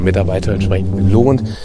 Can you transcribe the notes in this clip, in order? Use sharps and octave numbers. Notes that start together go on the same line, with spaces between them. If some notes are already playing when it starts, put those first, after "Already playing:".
F#2
E2
G2
F#2
G2
A2